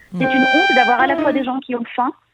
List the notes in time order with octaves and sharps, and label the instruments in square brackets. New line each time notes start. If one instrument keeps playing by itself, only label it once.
[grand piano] C4 [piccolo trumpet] G5
[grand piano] F4
E4
D#4
D4